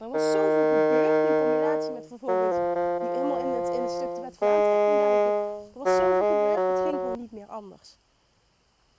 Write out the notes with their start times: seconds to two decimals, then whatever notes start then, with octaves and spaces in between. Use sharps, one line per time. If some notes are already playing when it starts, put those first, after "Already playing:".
0.14 D#3
2.28 F#3
2.52 F3
2.75 F3
2.99 F3
4.42 G#3
5.85 F#3
6.21 G#3
6.56 F#3
6.92 F#3